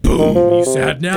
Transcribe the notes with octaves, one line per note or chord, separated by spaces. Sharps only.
D#3
F3
F3
C3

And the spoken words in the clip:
Boom. You sad now?